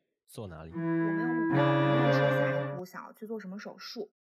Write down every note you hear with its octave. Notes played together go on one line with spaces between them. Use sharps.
E3 E4
C#3 D4
C5